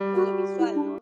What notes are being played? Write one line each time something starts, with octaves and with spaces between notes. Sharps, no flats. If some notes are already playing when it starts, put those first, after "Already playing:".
Already playing: G3
F#4
F#4
E4
D4